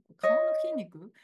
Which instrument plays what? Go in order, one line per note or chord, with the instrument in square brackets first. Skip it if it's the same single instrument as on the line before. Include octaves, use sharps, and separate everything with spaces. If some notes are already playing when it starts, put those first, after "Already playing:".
[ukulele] C#5 D#5